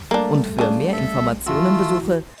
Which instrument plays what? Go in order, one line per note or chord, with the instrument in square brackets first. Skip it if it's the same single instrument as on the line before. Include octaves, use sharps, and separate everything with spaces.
[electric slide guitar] G3 A3 [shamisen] A#3 D4
[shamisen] C#3 D4
[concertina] A4 E5
[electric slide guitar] E3 F#4 [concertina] A3 F4 E6